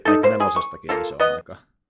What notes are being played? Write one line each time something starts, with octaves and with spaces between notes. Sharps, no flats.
D#4 A4
A#3 C5
G#4
C#6
A#3 F4 A4
B3 D#5